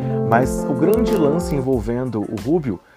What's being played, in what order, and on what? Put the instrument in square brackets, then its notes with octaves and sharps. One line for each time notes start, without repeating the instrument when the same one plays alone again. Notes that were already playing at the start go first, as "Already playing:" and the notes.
Already playing: [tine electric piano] C3 A3 C4
A3
F3
F3
A3
F3
G4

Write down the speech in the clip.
Mas o grande lance envolvendo o Rubio